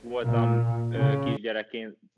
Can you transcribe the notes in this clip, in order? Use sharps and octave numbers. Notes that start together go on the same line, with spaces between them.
A#2
C#3